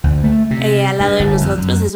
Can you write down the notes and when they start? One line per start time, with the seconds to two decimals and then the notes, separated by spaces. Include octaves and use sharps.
0.04 D2
0.23 A3
0.51 C3
1.00 G2
1.20 G1
1.41 F2
1.57 F#2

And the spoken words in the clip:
eh, al lado de nosotros. Es